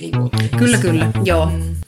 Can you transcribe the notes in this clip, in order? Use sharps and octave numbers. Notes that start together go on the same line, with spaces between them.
B2
A2
A#2
B2
A#2
A2
A2
E2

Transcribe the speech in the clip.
ei voi tehdä Kyllä, kyllä. Joo. Mm.